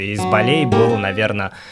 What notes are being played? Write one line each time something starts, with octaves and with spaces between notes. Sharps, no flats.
F#3
G3 A#3 D#4 G4 G#4 A#4
C4